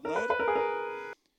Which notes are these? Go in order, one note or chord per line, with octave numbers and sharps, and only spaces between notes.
A#4
B4
B4
A#4
G#4
A#4